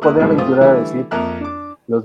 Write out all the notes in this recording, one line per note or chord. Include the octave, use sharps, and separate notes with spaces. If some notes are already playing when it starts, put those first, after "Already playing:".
A#3 E4 D#6 F#6
C#2 G2 B2 F3 G#3 B3
A3 C4 F4 D#6
D3 E3 G3 A3 E4
F2 A#3 A#4 E5 F6 F#6
D4 D6